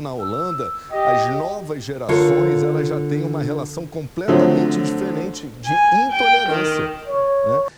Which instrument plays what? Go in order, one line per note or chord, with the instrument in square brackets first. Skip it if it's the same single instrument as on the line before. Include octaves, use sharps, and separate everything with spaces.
[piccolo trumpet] E6
[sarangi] G4 [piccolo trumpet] D#5
[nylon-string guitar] D3 F4 A#4 C#5
[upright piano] D3 F3 F#3 A3 C4
[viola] G#5
G5
D#3
[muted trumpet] C#5